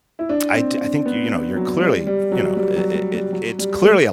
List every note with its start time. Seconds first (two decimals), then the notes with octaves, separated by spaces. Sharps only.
0.19 E4
0.29 D4
0.55 C4
0.81 D4
1.06 B3
1.56 F#3
1.81 G3
2.07 G3
2.32 F#3
2.57 G3
2.76 F#3
2.95 G3
3.14 G3
3.33 F#3
3.59 G3
3.84 A3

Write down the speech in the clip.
I, I think you you know you're clearly you know it, it, it's clearly a